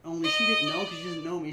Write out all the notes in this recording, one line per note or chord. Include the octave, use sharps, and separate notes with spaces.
D#5
D5